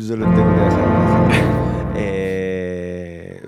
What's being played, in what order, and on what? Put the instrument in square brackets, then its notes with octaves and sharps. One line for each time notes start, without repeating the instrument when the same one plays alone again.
[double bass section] B1 E2 G2 D#3 F3 A3